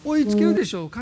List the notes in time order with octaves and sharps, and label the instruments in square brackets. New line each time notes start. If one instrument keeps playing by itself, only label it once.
[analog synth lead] G#3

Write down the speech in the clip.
追いつけるでしょうか？